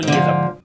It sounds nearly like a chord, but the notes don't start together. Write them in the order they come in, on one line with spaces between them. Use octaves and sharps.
G#2 D3 F3